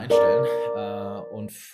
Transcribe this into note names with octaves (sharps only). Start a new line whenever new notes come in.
A#4 D5